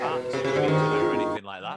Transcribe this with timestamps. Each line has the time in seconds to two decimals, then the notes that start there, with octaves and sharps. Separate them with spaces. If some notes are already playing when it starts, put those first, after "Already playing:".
Already playing: B2
0.11 B4
0.33 C3 G4
0.45 C3 G#4
0.56 D3 C5
0.68 D#3 B4
0.79 G#4
0.90 G#4
1.02 F4
1.13 D#4